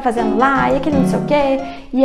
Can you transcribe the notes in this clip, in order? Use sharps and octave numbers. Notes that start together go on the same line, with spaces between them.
C#4 E4 F#4 A4
G#4 E5 G#5
E2 E3 F3 A3
D#3 F#3 G3 A3 A#3 D#5
D4 E4
F5